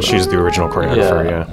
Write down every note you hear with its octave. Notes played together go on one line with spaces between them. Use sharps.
F#4
G4
G#4
G4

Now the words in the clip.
She's the original choreographer, yeah.